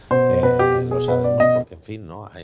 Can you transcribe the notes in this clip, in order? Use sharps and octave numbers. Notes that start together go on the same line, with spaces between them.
B2 C5
B2 B4
G4
B2
G#4
B2 B4
D5
B2 D#5